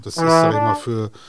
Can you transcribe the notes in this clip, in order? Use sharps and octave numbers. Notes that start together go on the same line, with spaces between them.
E3
D4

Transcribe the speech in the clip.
Das ist, sage ich mal, für,